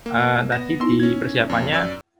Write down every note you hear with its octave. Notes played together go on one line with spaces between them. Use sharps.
A#3
B3 A#6 E7
B3 D#4 E4 C6 E6
C#4 G#6
F2
F#2 D5 E6